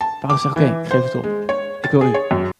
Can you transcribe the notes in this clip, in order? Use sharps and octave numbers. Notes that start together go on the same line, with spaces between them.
A5
D6
E3
C5
G#3
C#5
A6
G#4
C#5
F#2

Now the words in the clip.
Paulus zegt, oké, ik geef het op. Ik wil u.